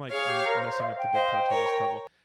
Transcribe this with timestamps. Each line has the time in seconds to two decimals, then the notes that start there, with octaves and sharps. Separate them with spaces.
0.10 G#4 C#5 F5
0.28 G4
0.45 A#4
0.57 C5
0.69 C5
0.80 F5
0.98 G5
1.14 C5 D#5 F5
1.32 G5
1.49 A#4 C#5 C#6
1.66 G5